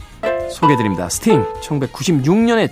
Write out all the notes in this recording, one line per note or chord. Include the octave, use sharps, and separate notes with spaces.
F4 C5 D5 E5
B4 A5 B5
A4 B4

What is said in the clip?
소개드립니다. 스팅 1996년에